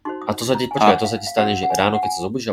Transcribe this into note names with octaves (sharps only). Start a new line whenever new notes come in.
D#4 F#4 C5 C6
D#6
A#5
G#5
F#5
F5
F5
C#4 F#4 A#4 C#5 F#5
F#5
G#5
F#5
G#5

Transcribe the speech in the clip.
A to sa ti, počkaj, A- to sa ti stane, že ráno, keď sa zobudíš,